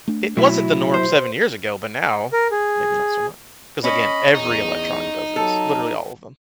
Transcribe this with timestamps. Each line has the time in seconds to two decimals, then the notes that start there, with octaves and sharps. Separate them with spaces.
0.08 A3 D4
0.37 B2 F#3 A3 E4
0.94 C5
2.32 A#4
2.51 G#4
3.84 C#4 D#5 B5
4.35 E2 D#4
5.36 F#3 A4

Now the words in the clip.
it wasn't the norm seven years ago, but now maybe not so much. Because again, every electronic does this. Literally all of them.